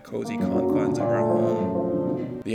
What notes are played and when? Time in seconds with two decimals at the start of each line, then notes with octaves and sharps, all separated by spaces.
0.25 A#3
0.39 F#2
0.55 F#3
0.69 D3
0.85 A#2
1.00 A#2
1.15 A3
1.30 F3
1.46 A3
1.60 F#2
1.75 F3
1.90 D3
2.06 B2
2.20 B2